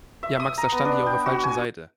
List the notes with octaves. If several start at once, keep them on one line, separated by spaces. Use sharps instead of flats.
E5
D#6
A#5
B3
D4
G5
F#4
G#5